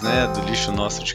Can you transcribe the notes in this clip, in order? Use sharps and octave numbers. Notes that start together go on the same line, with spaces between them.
A1 C4 F#5 D#6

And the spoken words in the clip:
né, do lixo nosso de